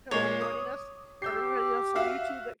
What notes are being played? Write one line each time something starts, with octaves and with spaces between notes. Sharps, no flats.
A#2 G#3 A#3 C#5
D6 D#6
G4 E6 G6 C7
F#4 E5 F5